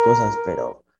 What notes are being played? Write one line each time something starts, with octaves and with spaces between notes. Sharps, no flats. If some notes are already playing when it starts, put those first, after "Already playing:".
Already playing: A#4